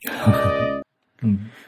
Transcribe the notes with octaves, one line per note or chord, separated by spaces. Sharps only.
C#2 D5 D#5